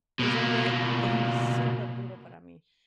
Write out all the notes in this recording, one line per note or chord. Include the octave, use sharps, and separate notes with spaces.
B2 A#3